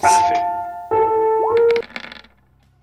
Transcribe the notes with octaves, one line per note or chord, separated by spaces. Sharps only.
F5 A5
A4
A#4